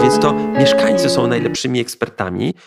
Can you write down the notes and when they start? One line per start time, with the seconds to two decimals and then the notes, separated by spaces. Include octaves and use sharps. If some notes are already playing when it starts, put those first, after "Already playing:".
Already playing: D3 G#4 B4
0.13 A3
0.55 C#4
0.95 F3
1.37 D3